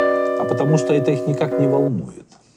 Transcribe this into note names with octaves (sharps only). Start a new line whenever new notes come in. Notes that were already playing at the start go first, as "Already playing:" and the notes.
Already playing: C#4 F#4 B4 D5 D#5
C#4 F#4 B4 D#5
C#4 F#4 B4 D#5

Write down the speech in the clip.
а потому что это их никак не волнует,